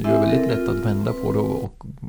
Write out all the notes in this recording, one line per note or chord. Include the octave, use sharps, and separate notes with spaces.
C4 D4 E4 G4 E5 G#5
C4 A4 A#4
F4
C4 B4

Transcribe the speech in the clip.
är det väldigt lätt att vända på det och, och